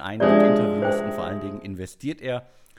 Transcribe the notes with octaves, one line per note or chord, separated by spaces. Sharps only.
C3 F3 G#3 D4 C#5 D5
C5 G5